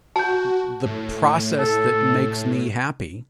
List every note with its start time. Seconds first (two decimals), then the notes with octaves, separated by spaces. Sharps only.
0.16 F#4 A5 G6
0.86 A2
1.59 A4